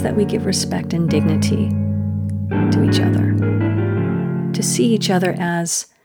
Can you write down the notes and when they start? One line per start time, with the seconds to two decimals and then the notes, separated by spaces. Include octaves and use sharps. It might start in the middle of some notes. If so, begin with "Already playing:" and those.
Already playing: F#2 D3 F#3 A#3 C#4
1.08 G2 D#3 G#3 C#4
2.51 G#2 E3 G3 A#3 D4 G4 A4
2.88 F#4 G#4
3.42 G#4 A#4
3.61 D4 E4
3.78 F4 G4
3.96 C#3 F3 A3